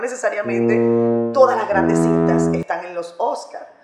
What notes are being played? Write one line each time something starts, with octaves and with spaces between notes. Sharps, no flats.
A#2
E2